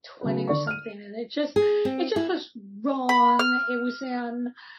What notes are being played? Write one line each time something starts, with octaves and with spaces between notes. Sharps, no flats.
C#3 F#3 B3 B4
D3 D5 C#6
F6 D#7
G#4
C4
E4
B5
F6